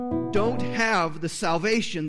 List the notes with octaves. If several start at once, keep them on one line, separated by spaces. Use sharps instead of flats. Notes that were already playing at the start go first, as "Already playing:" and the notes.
Already playing: B3
B2 E4
B2
D4
B3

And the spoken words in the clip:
don't have the salvation